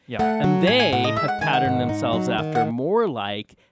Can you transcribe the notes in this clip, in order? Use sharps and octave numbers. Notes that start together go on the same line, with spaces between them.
A3 F#5
F#3
A2 G#5
G#5
A2 F#5
D#5
G#3 E5
F#5
D#3 G#5
F#5
G#2
D#4
F#3
D#3
F#5